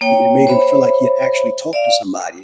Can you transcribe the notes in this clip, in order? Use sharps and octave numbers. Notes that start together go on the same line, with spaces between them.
A#3 C#5 G5
C5 C#5 E5 B5
D5 E5 F5